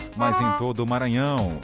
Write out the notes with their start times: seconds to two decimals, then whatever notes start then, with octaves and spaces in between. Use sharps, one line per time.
0.20 C#4
0.31 F#4
0.42 D4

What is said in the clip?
mas em todo o Maranhão.